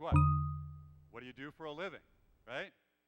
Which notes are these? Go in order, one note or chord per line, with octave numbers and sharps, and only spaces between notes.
E2 D3 D#6